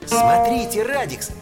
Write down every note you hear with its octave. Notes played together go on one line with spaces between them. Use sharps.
A#3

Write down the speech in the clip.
Смотрите, Радикс,